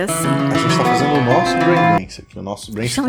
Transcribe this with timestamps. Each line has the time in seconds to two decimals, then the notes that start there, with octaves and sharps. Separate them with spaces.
0.08 E3
0.24 C#3
0.39 C#3
0.55 E3
0.69 F#3
0.85 B3
1.00 B3
1.15 B2
1.31 F4
1.46 C4
1.60 E3
1.76 F4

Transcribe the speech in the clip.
assim. A gente tá fazendo o nosso brain dance aqui, o nosso brainstorm.